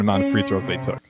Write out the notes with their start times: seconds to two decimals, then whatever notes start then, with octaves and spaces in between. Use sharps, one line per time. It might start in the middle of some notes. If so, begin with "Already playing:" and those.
0.11 C#4
0.58 C3